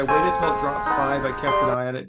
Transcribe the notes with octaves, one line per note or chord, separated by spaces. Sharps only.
A3 C4 G#5
G#3
B3 D#4
G3 G#3 C6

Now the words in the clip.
I waited till it dropped five. I kept an eye on it.